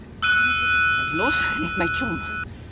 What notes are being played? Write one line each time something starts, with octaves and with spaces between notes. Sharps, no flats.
E6 F#6 D#7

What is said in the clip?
Sy los net my chom.